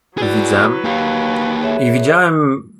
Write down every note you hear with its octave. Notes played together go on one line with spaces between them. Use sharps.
F#3 E4 F#4 G#4 B4 D5
A#3 G4 F5
G#4 C#5 E5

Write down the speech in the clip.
widzem i widziałem